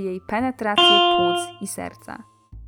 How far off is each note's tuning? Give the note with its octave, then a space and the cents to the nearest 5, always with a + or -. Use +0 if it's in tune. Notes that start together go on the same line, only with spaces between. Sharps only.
F4 +5